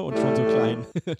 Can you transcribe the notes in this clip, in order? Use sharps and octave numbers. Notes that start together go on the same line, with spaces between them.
A2 E3 G3 A3
A2 E3 G3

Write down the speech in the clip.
Und schon so klein.